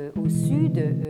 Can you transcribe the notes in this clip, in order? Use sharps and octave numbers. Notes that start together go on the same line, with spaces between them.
G#3
E3
B2
D3
C3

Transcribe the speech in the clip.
au sud